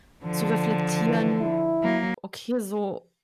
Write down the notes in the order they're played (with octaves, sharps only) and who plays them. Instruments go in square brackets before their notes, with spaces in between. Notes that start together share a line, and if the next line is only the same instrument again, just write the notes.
[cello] D3 F3
[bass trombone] E3
E4
[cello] F#3 A#3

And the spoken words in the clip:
zu reflektieren, okay, so